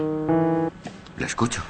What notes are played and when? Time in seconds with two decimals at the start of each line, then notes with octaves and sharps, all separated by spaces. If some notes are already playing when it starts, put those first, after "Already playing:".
Already playing: D#3
0.28 E3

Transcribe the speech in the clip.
La escucho.